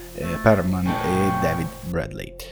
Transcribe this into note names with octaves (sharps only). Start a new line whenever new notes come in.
A3
A1 D2 A#2 A4 G5 G#5 C#6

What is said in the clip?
eh, Perlman e David Bradley.